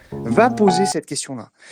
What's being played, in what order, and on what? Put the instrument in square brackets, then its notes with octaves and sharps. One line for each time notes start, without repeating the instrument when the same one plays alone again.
[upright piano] C#2
A#2
A#3
C#3 F#5 G#5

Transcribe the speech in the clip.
va poser cette question-là.